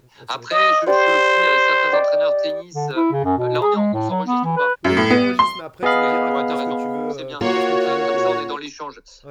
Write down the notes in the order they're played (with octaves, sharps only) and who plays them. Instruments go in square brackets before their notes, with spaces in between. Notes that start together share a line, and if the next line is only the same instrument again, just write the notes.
[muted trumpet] D#5
[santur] G4 D5 C6 [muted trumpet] C5
[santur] D5 D#5 G5
[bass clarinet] D3
E4
C#3
F#2
B2
G#4
G#3
A2
F#3
B3
E3
B4
[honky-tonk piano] F#2
A2
B3
C6
[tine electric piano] B3 G#4 D#5 F5 B5
[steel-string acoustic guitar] A#3 F4 A#4 [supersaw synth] F#4 C#5